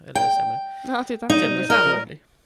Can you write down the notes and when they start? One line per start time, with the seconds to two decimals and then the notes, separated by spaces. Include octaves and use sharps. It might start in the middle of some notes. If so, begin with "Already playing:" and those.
0.15 G5
1.30 D#4
1.70 A#4 D#5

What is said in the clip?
Eller sämre. Ja, titta. Till och Ännu sämre. dålig.